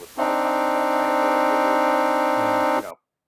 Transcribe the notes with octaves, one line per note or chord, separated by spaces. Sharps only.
C4 D4 D#4